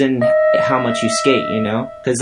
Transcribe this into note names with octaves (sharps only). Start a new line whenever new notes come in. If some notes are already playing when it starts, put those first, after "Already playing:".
D#5 E5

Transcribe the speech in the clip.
in how much you skate, you know? Cuz